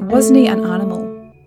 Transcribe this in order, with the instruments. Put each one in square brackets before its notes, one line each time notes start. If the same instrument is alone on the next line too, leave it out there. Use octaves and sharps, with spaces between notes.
[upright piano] A3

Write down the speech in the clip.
wasn't an animal.